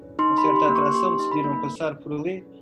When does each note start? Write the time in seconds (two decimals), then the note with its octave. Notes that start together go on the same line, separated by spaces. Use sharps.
0.19 D#4 C6
0.38 B5
0.44 G4
0.56 C6
0.69 A#3
0.76 C#6
0.94 G4 C6
1.19 D#4
1.32 B5
1.44 A#3